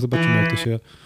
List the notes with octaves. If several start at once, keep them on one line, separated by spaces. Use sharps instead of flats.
E3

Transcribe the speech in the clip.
Zobaczymy, jak to się,